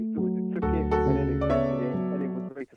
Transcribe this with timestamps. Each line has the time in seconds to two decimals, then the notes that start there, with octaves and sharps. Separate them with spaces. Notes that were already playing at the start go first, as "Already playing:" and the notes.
Already playing: A3
0.18 F#3
0.62 D2 F#4 A4
0.91 F#4 A4
1.06 C#3
1.41 D5
1.50 B3 C#5 E5
1.94 F#3